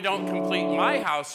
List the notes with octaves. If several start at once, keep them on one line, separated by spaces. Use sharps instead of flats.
D3 E3 F#3